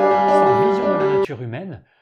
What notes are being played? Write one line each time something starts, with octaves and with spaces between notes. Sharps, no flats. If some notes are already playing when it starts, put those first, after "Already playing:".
Already playing: G3 D4 F5 G#5
G3
D4
G3
G3
D4
G3